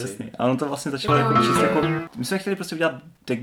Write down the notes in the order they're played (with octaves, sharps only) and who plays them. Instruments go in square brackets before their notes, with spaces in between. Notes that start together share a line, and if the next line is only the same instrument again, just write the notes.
[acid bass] C3 [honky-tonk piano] C#6 E6
[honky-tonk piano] B2 F4 E6
[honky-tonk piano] C2 A3 C#4 [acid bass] F3
[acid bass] D#3 [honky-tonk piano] E3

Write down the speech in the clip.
Jasně. A ono to vlastně začalo to jako čistě jako, my jsme chtěli prostě udělat deck